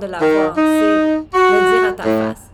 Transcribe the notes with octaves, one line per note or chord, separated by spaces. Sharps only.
D#3
D#4
F#4
A2